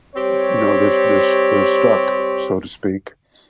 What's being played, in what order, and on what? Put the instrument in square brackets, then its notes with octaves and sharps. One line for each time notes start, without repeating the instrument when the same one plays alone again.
[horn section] G3 C4 G4 C#5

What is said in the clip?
you know, they're they're they're stuck, so to speak.